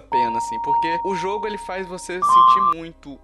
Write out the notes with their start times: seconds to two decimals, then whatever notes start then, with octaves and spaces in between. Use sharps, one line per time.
0.12 A#5
0.67 A#5
2.22 D6
2.29 C6
2.48 D6